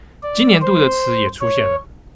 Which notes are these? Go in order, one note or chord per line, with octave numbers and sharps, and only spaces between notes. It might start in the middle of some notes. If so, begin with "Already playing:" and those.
D5
C5
C#5